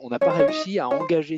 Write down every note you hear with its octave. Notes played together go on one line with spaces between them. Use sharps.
C#4 C#5
C5
C#4 C#5
D#4 D#5
C#4 C#5
C5